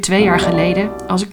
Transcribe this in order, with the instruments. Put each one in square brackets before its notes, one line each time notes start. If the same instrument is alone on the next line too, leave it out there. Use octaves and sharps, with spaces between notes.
[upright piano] C2 B2 G3 F5
D#5
D5
D5